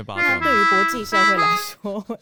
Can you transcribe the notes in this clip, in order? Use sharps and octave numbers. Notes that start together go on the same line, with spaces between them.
F4
E4
E4
G#4